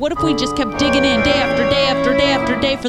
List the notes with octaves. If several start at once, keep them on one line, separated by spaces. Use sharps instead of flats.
D3 G#4 B5
A#1 E2 E3 G#3 A#3 C#5 G5
A#2 C#4 D5 E5 F5
C#4 E4
A#2 A#3 B3